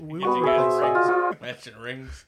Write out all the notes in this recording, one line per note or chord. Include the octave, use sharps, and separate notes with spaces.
B3 F#4 C#6
G#4 B4 E5
C5
D5 D#5 G#5
F4
F4 C5